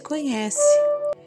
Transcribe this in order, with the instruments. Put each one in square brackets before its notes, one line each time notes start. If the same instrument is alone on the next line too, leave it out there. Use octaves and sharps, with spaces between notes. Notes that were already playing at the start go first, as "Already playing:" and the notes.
[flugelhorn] D5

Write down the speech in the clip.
conhece.